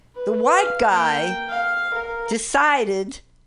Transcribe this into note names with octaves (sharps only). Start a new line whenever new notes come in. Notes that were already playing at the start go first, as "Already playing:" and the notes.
B4
F5
A#3 G5
F5
A#4